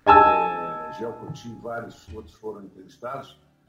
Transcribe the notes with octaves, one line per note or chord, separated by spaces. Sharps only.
D#5 G#5 A5 E6